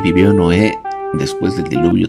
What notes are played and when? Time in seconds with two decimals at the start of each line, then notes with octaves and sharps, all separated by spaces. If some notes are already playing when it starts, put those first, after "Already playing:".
Already playing: A4
0.84 G4
1.75 F4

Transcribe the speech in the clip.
vivió Noé después del diluvio